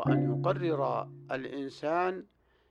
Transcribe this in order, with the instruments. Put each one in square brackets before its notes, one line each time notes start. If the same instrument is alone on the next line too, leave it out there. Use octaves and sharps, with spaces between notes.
[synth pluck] C#3 C4 D4 F4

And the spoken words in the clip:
أن يقرر الإنسان